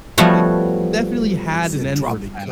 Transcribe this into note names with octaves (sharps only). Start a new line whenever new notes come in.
F3 G3 A3 B3 F#4 C#5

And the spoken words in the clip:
Like definitely had an N "Drop word.